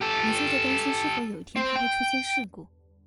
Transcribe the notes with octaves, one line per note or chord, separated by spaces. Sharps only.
G4 A4
C4
G5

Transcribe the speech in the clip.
你就在担心是否有一天它会出现事故。